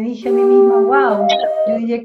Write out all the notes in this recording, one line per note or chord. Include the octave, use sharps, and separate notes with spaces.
G4
D#5
F5
D#5
D#5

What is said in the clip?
dije a mí misma, wow, yo diría